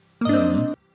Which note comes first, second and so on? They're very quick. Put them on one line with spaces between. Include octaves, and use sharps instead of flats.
A#3 D#5 D4 C4